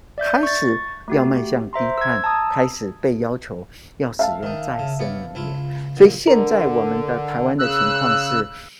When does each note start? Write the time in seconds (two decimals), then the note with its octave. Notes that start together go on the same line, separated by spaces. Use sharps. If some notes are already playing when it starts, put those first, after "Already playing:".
0.18 D5 E5 G6
0.43 C#6 A6
1.08 A3 F#4 G4
1.73 C5 E5 A#5 C6
1.98 E6 G#6
2.24 A5 A#5 D#6 E6
4.19 E5 F5 A5
4.43 D#3 D#4
4.79 C#3
4.99 B3 C#5 D5
5.35 C#2 E4 F4
5.97 F#2 A#2 D3
6.27 D3 A#4
7.59 C#3 E6 F#6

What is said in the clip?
开始要迈向低碳，开始被要求要使用再生能源。所以现在我们的台湾的情况是，